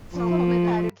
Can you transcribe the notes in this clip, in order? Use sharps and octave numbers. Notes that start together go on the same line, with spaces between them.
F3